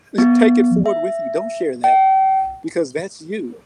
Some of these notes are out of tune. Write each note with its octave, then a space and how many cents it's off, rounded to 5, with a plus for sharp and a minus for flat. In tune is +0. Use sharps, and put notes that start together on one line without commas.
B3 -20
E5 +15
G5 -35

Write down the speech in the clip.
take it forward with you. Don't share that because that's you.